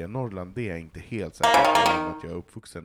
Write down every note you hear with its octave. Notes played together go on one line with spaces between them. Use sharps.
A#3
C#3
D#3
A#3
D#3